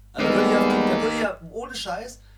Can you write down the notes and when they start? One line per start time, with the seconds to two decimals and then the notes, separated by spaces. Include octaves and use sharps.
0.19 G3 G#3 A#3 B3 D#4